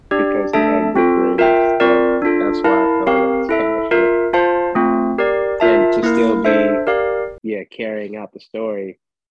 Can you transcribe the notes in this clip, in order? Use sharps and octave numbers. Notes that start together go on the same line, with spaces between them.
D4 G4 D5
A3 D4 A4 E5 A5
C4 F4 A4
F4 A#4 E5 G5
C4 F4 A#4 D5
D4 F4 A4
E4 A#4 F5 A5
C4 G4 A#4 F5
E4 A4 E5
F4 A#4 E5
F4 C5 F5 A5
A3 C4 F4
G4 A#4 D5
F4 A#4 E5 A5
A#3 E4 A#4
D4 A4 C5 E5
G4 A#4 D5 F5